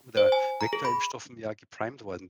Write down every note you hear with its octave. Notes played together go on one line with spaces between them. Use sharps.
C5
G#5
A#5
G#4
B5